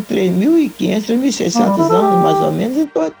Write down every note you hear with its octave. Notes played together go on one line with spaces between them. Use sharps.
A#3
G3
E4
A4
G4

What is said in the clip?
3.500, 3.600 anos, mais ou menos. Então,